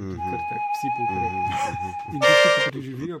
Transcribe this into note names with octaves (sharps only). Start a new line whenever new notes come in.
G#5
A#4 C5 D5